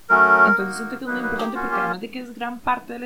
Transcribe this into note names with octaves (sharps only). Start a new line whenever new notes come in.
F#3 A3 C#4 A#4
A#3 D#4 F#4
F#3 A#3 D#4 B4
B4
G4
A#3 C#4 F4 F#4
G4